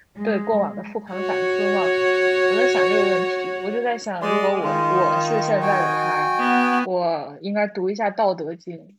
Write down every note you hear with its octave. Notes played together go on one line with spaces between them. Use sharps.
G#3
F#4 C#5
G#3 D5 C6
D#3 F4
F#4 G5 G#5
B3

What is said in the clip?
对过往的复盘反思吗？我在想这个问题，我就在想，如果我我是现在的他，我应该读一下《道德经》，